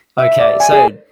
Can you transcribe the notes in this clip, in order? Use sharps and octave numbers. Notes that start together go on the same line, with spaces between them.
E5
D5
G#5
G#4